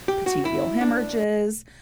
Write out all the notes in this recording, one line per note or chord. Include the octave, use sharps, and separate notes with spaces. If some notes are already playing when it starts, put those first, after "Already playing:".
G4
F#4
E4
D4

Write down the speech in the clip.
petechial hemorrhages,